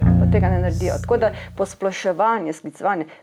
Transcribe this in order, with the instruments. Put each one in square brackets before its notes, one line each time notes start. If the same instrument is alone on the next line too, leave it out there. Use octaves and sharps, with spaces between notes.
[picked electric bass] A#1 F2